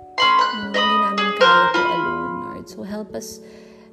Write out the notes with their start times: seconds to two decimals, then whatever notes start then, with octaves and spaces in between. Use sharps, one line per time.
0.18 C#4 B5 C6
0.39 B5 F#6
0.74 D#5 E5 B5 D#6
1.18 G#4
1.41 A#4 C5 F6 F#6
1.74 F4 B5